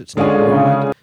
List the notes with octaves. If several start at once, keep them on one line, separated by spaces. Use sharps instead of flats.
D3 G#3 C#4 F4 G#4
C#3